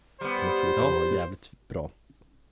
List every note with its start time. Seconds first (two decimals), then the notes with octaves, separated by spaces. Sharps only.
0.21 G3 B3 C5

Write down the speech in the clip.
Som jag tror kommer Ja. vara jävligt bra